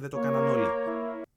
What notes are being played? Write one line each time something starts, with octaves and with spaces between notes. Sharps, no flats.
A#3 C#5
E4